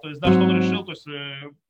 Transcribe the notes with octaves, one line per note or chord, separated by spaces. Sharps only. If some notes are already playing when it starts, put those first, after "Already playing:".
G#2 F#3 C4